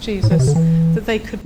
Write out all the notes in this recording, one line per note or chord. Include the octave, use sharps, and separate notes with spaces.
A2
E3
C3
D3
E3